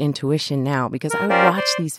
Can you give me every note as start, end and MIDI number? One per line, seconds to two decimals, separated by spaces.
1.10 1.25 70
1.30 1.48 61
1.30 1.48 65
1.30 1.48 67
1.30 1.48 70
1.30 1.48 72
1.30 1.48 74
1.57 1.78 72
1.57 1.78 74
1.57 1.78 84